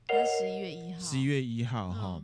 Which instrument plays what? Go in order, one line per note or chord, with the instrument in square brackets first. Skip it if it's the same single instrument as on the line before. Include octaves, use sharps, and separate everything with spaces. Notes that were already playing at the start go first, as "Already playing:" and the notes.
[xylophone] A#4 C#5 D#5 F#5 C7 F7